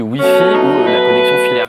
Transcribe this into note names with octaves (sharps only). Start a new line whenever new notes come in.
B2 F#3 A3 C#4
D#4
B4